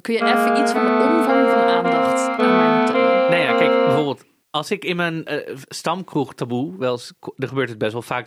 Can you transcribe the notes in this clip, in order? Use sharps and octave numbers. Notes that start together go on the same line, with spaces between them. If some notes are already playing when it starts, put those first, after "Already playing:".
G#3 A#3
A3 B3
A#3 C4
A#3 C4
A3 B3
A#3 C4
A#3 C4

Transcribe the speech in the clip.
Kun je even iets van de omvang van aandacht aan mij vertellen? Nou ja, kijk, bijvoorbeeld. Als ik in mijn eh, stamkroeg taboe, wel eens, er gebeurt het best wel vaak